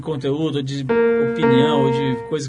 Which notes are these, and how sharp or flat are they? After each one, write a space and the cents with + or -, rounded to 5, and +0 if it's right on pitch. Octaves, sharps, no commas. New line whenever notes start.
A#3 -10
A#3 -15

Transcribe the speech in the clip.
conteúdo, de opinião, ou de coisa